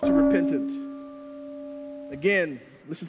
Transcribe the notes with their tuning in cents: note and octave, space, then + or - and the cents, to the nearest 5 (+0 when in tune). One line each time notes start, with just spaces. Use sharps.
C#4 +0 D5 +0